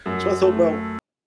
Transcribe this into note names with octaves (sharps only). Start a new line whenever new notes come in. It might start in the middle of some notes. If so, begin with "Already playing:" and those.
F#2
A3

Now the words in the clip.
So I thought, well,